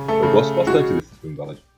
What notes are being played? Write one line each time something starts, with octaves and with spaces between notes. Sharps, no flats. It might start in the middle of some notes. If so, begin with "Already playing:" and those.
Already playing: C#3
A3 A4
C#3
G#3 F#4